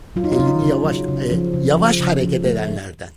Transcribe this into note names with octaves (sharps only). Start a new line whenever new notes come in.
F#3 F4
D#4
F4
C#3 D#4
F4
C#3
F#3
C#3
F3
C#3
F3
C#3
F3
A3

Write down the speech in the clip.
Elini yavaş e, yavaş hareket edenlerden.